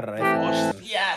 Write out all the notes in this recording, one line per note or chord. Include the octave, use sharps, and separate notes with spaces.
E3 A3 C4 G4